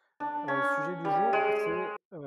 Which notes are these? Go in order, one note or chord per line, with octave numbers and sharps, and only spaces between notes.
D4
C#4
G3
G#3